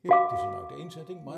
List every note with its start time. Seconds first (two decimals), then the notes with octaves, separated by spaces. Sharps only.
0.09 F#4 F5 D6